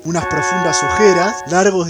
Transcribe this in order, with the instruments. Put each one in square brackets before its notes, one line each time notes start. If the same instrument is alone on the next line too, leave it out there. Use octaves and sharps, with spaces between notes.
[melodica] F#4 C#5 A5